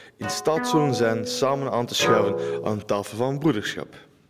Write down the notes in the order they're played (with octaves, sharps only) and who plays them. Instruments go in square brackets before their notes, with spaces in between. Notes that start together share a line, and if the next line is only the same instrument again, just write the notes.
[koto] G#3 F#4
[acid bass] B3
[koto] A#2 F3 B3 [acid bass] G#4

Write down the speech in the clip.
in staat zullen zijn samen aan te schuiven aan een tafel van broederschap.